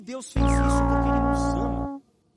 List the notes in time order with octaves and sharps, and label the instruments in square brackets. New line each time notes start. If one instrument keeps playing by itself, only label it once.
[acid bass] A#1 [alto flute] C#4